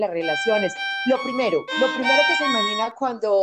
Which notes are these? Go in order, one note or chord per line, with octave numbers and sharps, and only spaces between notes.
G5
G5
C#6
D#4 C5
G5 A#5
C#6 A#6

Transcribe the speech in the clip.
las relaciones. Lo primero, lo primero que se imagina cuando